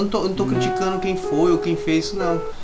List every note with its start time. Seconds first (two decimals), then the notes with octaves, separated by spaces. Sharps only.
0.55 F#4
1.24 G#4
2.20 B4
2.28 A4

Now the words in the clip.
Eu não tô, eu não tô Uhum. criticando quem foi ou quem fez isso, não.